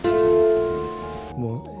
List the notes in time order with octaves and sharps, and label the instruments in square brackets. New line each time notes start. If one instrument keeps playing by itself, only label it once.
[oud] A3 [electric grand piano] F4